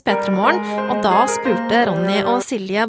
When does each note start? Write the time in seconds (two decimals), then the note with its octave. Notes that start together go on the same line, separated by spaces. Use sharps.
0.09 G3 A#4
0.43 G#3 A#4
0.78 C5
0.94 C5
1.11 G#4
1.28 A#4
1.45 A#3 C5
1.79 G3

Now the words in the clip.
P3 Morgen, og da spurte Ronny og Silje